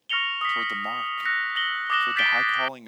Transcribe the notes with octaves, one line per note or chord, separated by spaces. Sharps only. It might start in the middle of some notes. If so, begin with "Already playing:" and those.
C#6 F6 A#6 C#7 F7 G7
D#6 B6
E6 F#6 A#6 C#7
A#6 F#7 G7
D6 D#6 F#6 A#6 E7 G7
G6 A6 B6 C7 D7 G7